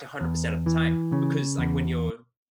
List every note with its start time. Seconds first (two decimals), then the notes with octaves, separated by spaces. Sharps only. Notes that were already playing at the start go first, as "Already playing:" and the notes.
0.21 E2
0.66 E3
1.12 C#3
1.58 E2